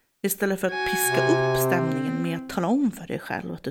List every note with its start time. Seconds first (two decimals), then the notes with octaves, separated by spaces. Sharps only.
0.69 F#4 G#5
1.05 C3
1.59 C4